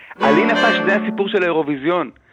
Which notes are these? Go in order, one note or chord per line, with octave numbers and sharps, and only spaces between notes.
F#3 A3 D4 B4 C#5
C5 D5